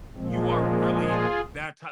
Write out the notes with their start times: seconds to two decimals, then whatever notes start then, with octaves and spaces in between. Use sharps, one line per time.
0.15 A#2 F3 G#3 C4
0.55 A#3 C#4
0.94 F4 G#4